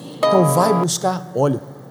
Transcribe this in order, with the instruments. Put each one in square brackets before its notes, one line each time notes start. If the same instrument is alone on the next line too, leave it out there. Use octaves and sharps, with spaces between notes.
[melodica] A#3 C#4 E4 G#4 [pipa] D#5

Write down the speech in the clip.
Então vai buscar óleo,